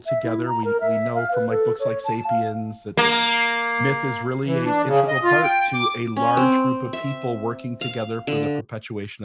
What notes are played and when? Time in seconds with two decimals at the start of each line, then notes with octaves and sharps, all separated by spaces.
0.06 E5
0.24 E4
0.47 A#5
0.65 A#4
0.81 E5
1.15 F5
1.33 B4
1.50 A4
1.80 C#5
2.05 A5
2.27 F5
2.97 A#3
4.46 E3
4.65 D4
4.86 C#3
5.08 D#5
5.23 F4
5.44 G5
5.74 D6
6.16 C#4
6.37 C4
6.93 E5
7.81 F5
8.27 D3